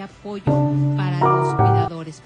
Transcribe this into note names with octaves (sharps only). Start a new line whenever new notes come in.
C#3 D4
E4 F#4 A#4 A#5 D6
A2 G4 F#5